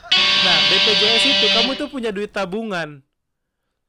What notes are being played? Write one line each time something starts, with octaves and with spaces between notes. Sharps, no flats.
G3 F#4